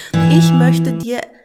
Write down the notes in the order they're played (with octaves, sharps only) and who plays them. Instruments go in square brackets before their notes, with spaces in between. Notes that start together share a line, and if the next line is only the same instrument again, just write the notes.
[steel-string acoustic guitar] E3